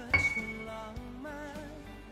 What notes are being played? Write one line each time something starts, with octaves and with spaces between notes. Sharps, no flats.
C#7